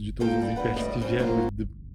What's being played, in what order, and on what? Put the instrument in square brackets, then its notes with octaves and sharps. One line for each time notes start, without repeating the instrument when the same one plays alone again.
[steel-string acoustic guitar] A#3 F4 G4 A4 G5 A#5
G3
D#2 D4 B4 F#5
D2 A2 G3 D#5
F#3 C4 C#4
F#3 A#3 F4 F#4 A#4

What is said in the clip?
de todos os impérios que vieram de,